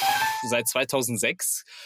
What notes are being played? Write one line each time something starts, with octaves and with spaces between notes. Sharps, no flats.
G5
G#5
G6
A5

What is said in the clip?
seit 2006